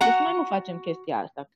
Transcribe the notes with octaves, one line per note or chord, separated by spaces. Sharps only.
F#4 F#5 A#5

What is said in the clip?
Deci noi nu facem chestia asta.